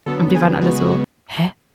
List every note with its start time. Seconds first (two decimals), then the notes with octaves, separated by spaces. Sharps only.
0.06 D3 F#3 B3 A4
0.35 G#4
0.61 C#3 G#3 B3 F#4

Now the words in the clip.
Und wir waren alle so, hä?